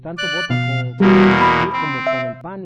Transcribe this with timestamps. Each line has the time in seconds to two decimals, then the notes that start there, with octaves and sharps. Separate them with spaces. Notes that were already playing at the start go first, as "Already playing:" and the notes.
0.18 D5 F#6
0.50 B2 F5
1.00 E2 B2 G3 A#3 F#4
1.41 B5
1.73 C4
2.07 E5